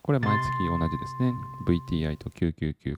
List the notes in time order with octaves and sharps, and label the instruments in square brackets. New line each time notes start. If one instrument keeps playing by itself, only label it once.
[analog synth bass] C3 [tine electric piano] C6 A6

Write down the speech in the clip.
これは毎月同じですね。VTI と999。